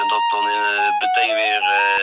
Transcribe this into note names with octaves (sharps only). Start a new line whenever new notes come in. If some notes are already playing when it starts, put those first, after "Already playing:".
Already playing: A#5
G#5
F#5
E5
F#5
G#5
A#5